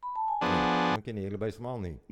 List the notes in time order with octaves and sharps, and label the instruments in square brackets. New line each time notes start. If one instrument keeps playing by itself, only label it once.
[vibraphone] B5
A5
G#5
[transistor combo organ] F3 B3 D4 G#4 [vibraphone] F#5